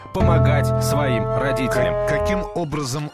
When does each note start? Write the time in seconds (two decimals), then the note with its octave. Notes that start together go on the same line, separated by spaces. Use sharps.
0.20 E1 A3
1.75 G#3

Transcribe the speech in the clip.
помогать своим родителям. Как, каким образом